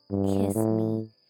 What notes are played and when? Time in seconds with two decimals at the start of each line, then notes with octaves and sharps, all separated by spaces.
0.11 G2
0.55 A2